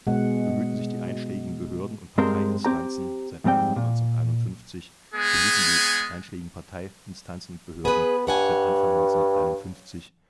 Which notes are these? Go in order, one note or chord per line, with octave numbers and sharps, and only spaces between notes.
B2 G#3 F#4 F#5
G2 G#3 C4 A#4 C5 A#5
C4 G4 A#5
F2 G#2 G3 C4 G5
A#2
G#3 B3 G#4
B3 G#4 B4
G2 C#5 F#5 G#5